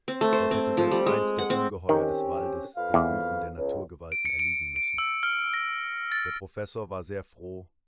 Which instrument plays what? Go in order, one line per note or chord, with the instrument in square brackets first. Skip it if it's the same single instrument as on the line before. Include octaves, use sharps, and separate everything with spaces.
[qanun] C4
A3
C5
C4
F3
G3
G#3
F#5
C4
[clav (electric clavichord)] D#3 [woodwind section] C4 C#4 G4
[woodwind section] F2 B4 F5
[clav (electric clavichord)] E2
[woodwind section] C#2
[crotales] D7
C#7
D7
D7
E6
F6
A#6
A6